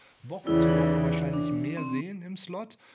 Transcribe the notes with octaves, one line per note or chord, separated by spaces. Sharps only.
E2 C#3 E3 G3 E4
D#4
D4
C4